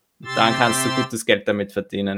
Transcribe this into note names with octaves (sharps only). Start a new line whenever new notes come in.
C3 G4 C6 E6 A6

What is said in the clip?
dann kannst du gutes Geld damit verdienen.